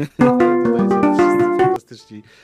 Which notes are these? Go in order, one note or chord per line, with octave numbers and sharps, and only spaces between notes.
B3
F4
A#3
G3
G4
D4
F4
F4
F#4